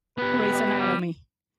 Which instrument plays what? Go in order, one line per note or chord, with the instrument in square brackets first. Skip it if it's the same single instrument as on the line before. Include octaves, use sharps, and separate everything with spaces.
[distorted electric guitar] B3 G4 [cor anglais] B4
[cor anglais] G3